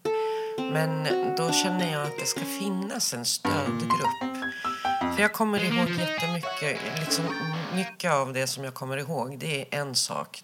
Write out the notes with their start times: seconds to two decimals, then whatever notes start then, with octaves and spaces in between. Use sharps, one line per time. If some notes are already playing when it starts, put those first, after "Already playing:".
0.05 A4
0.58 C4
1.10 F#4
1.49 D4
1.79 D#5
2.04 A#4
2.18 C5
2.36 C#4
3.45 G2
3.66 A#2
3.90 C6
4.04 A#5
4.21 C4
4.42 G#6
4.65 E6
4.85 G5
5.01 F2
5.17 B6
5.57 G#3
5.71 A#3
5.86 F3
5.98 D#4
6.18 G#4
6.43 F#4 C#5 E5 F#5
6.75 G#3 E4
7.07 C#4 D4 A4
7.28 D#5 G5 A#5 C#6 A6
7.54 F2 D3
7.74 A#3 G6 D#7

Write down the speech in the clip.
Men då känner jag att det ska finnas en stödgrupp. För jag kommer ihåg jättemycket, liksom mycket av det som jag kommer ihåg, det är en sak.